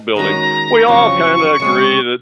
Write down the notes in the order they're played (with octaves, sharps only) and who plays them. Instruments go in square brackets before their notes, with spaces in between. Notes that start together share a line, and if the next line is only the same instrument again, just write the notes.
[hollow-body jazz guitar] D#3 G#3 C#4 F#4 [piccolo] A#5
[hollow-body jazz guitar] F2 C#3 F#3 C4 F4 [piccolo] C#6
[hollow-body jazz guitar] C#3 G#3 C4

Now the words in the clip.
building. We all kind of agree that,